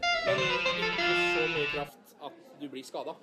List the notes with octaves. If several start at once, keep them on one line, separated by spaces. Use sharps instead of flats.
F5
E5
C3 D5
D3
E3 C5
F3 B4
G3 C5
F3
A4
G3
D3 F4
E3
F3
E3
D3